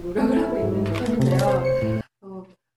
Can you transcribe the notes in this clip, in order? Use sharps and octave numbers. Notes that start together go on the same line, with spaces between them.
A3
E4
G#2
E3
A3
C3
C#5
C5
C#7
A2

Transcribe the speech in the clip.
노력을 하고 있는 편인데요. 어,